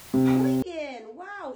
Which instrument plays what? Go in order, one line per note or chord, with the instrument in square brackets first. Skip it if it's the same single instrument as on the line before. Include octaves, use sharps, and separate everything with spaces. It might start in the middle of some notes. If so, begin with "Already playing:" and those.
[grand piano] C3